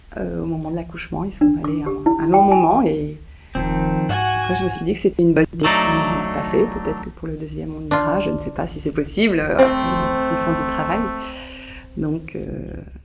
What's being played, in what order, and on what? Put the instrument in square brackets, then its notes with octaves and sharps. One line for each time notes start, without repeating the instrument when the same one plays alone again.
[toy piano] D4
D6
G4
E4
G5
G#5
[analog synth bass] E1 [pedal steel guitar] D#3 F3 C4
[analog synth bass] G#2 [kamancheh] F#4 G#5 [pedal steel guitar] F#5
[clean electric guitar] F#3 A3 D4 D#4
[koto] D4 F4
[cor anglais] A3 [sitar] C4 [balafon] C5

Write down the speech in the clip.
euh, au moment de l'accouchement. Ils sont allés un, long moment et après je me suis dit que c'était une bonne idée. Nous on l'a pas fait. Peut-être que pour le deuxième on ira. Je ne sais pas si c'est possible euh, après en, fonction du travail. Donc euh,